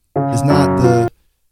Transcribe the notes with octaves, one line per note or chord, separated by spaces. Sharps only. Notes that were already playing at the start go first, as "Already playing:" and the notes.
C#3
F#2
F4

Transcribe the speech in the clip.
it's not the